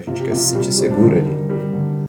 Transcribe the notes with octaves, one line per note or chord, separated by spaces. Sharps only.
C3 F4
G4
C3 F3 F4
F4
C3 G3 G4
G3 C4
D4
D3 D#3 D#4
G3
G3
D3